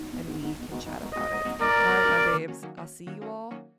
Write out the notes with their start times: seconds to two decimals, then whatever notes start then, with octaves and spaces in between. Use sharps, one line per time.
1.13 D#5
1.61 A#4 D5